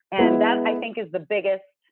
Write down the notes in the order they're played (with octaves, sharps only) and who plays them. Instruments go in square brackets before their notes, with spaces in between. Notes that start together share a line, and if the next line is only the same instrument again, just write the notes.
[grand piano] G#3 B3 E4